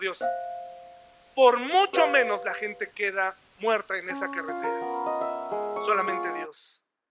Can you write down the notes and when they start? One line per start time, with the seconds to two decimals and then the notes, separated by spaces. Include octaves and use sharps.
0.21 C5 E5 F5
1.93 G4 B4 C#5 F5 C6
4.09 C#4
4.48 F4
4.64 A#4
4.81 B3
5.06 D#5
5.21 E5
5.51 G#3
5.76 C#6
6.08 F4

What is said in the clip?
Dios. Por mucho menos la gente queda muerta en esa carretera. Solamente Dios.